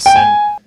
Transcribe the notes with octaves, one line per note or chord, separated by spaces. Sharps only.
G5
G#5